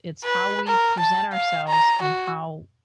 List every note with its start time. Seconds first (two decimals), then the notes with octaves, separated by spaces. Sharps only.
0.24 B4
0.68 A#4
0.99 A5
1.33 F5
1.68 A#5
2.02 F#4